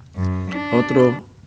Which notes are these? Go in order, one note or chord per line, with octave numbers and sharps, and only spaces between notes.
F#2
D4